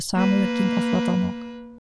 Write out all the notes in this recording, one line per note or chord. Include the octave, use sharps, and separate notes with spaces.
A#3 B4